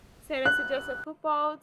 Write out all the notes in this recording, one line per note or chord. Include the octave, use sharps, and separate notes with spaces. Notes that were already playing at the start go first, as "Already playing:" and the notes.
F#6